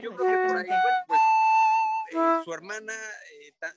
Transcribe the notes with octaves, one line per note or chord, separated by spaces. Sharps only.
F#4
F#5
A5
E4